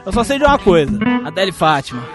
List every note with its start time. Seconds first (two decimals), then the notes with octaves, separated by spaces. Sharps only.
0.13 G#3
0.18 F#3
0.47 F#3
0.67 A3
0.87 G#3
1.01 A3
1.06 B3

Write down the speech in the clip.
Eu só sei de uma coisa. Adele Fátima.